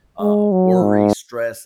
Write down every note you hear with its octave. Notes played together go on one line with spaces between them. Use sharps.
G#3
F#3
G#2